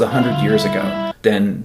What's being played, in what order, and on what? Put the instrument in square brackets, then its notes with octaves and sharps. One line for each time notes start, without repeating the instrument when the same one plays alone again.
[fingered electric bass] C4 [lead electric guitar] F4
[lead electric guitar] E4
[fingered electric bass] D3 [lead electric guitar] F4
[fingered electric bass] G3 [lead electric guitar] E4
[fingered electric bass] G3
[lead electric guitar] D4
[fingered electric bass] G3 [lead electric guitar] E4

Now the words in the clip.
100 years ago than,